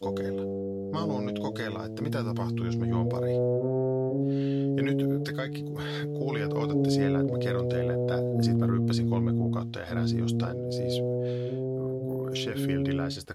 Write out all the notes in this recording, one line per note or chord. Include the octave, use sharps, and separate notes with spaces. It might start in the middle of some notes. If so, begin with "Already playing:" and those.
Already playing: G2
G#2
A2
A#2
B2
C3
C#3
D3
C#3
B2
A#2
A#2
B2
C3
C3
C#3